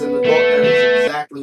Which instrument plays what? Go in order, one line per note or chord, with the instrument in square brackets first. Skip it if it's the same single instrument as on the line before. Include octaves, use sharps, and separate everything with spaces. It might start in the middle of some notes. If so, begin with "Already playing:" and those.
Already playing: [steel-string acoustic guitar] B3
[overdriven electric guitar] A3
A3